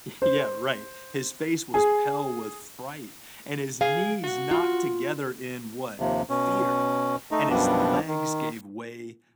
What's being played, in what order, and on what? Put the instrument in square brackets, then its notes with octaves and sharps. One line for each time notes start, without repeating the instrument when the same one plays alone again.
[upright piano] C5
G#4
[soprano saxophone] G#4 [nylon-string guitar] F5
[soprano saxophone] F#4
[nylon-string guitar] F4
[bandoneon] D#2 C3 F3
B2 C#4
A3 D#4
F#2 B2 F3 G3 B3 D4
D#3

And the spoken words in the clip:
Yeah, right. His face was pale with fright, and his knees knocked together in what? Fear. And his legs gave way